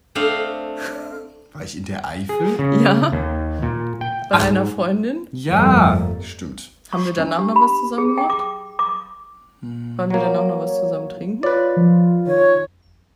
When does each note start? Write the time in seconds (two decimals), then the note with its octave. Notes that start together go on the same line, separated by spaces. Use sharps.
0.15 A3 C4 D4 D#5 F5
2.29 G#4
2.59 C#3
3.12 D#2
3.62 A#2
4.01 G5
4.33 G#2
5.49 G1 F2 G3 A3 A#3
6.93 C#6
7.20 D4
7.39 G4
7.56 B5
7.98 G#4
8.18 G5
8.30 D6
8.79 D6
10.10 F#3 A#3 C#5
11.43 F4 B4 C#5 D5
11.77 F3
12.27 D#3 C#5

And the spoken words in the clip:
War ich in der Eifel? Ja. Bei Ach, einer Freundin. Ja, stimmt. Haben stimmt. wir danach noch was zusammen gemacht? Hm. Wollen wir danach noch was zusammen trinken?